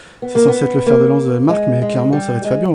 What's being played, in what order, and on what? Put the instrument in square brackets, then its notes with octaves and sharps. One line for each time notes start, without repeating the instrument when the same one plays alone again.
[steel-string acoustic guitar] B3
A#3
B3
A#3
G#3
G#3
G3
G#3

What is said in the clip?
c'est censé être le fer de lance de Marc, mais clairement ça va être Fabio